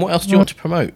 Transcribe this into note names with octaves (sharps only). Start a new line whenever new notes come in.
G3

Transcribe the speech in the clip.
What else do you want to promote?